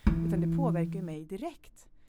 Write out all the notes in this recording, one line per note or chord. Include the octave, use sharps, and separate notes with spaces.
E3